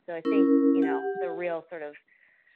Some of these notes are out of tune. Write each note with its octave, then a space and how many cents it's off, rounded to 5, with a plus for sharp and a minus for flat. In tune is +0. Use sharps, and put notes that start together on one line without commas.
C#4 +0 E4 +0 A#4 +0
G4 +10 F#5 -5